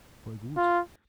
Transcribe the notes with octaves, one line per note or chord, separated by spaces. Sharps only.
F4